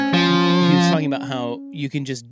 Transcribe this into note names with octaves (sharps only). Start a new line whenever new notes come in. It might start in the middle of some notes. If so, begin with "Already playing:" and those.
Already playing: C#4
F3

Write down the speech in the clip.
you, he was talking about how you can just